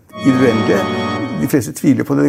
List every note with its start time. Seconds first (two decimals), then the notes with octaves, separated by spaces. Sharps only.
0.13 G2 A#2 F#3 A3 D#5 C#6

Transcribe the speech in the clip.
i det uendelige? de fleste tviler på det.